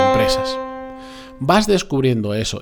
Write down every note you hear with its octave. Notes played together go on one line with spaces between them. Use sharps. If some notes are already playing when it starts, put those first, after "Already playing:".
Already playing: C4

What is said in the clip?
empresas vas descubriendo eso.